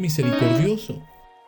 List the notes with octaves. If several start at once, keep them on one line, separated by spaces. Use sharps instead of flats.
C#4
D#4
E4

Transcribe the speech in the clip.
misericordioso